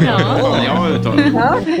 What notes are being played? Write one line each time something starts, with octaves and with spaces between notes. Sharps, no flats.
A#2
D4
A#3
F#3
A#2
D4
A#3